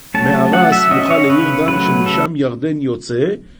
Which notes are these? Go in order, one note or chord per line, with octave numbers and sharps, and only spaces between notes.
F#3 A3 C#4 A5
F#3 F#5
E5
C#4 D#5
C#5
C#3 B4
F#3 A3 B4
C#3 A4